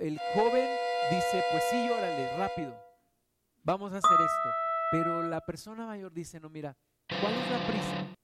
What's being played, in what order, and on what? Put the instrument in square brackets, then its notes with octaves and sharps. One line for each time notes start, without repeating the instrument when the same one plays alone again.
[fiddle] B4 F5
[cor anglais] E5 [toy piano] D#6
[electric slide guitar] D3 F#3 F4 B4 C5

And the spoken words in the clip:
el joven dice, pues sí, órale, rápido, vamos a hacer esto. Pero la persona mayor dice, no, mira, ¿cuál es la prisa?